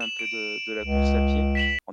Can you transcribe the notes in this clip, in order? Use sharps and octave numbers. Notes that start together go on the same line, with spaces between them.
E7 F#7
D7
C#2
B6 E7 F#7